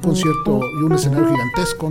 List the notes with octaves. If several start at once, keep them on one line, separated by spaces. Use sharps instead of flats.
F#3
D6
G#3
D6
F#4
C#3
E4
B5
A#4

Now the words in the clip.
concierto y un escenario gigantesco,